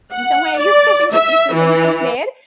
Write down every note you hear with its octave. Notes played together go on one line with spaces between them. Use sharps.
F#5
D5
E5
E3